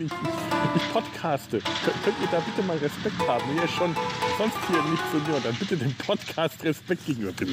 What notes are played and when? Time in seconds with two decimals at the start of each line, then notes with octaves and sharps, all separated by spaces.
0.11 F4
0.25 E4
0.38 D#4
0.51 D4 E4
1.65 D4 E4
1.84 F#4 G#4
2.04 G#4 A#4
2.23 G#4 A#4
3.19 A4 B4
3.39 G#4 A#4
3.58 G4 A4
3.77 G4 A4
3.96 A4 B4
4.22 A4 B4
4.48 G#4
4.55 G4
4.62 F#4 G#4
4.73 F4 G4
4.99 F#4 G#4
5.25 F#4 G#4